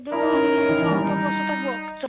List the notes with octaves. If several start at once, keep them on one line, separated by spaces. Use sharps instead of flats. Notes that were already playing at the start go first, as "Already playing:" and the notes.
E4 A#4
D#4
C#4
D#4
C#4
D#3
E3
G3
D#4